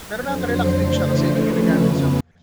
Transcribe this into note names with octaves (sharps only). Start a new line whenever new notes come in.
F2 D3 F#3 C5
C#3 E3 A3 D4
D#2 C#3 F3 A3 C#4 B4
F2 C#3 F#3 B3